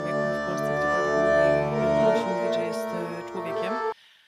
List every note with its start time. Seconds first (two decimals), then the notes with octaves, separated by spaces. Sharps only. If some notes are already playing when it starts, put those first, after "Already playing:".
Already playing: D2 D5
0.12 A3
0.35 D2
0.58 D3
0.81 D2
1.04 A3
1.26 D2
1.49 D3
1.72 A3 A#4
1.95 A#2
2.17 A#2
2.41 A3
2.63 A3
2.86 A#2
3.09 A#2
3.32 A3
3.46 G4
3.55 A#3 A4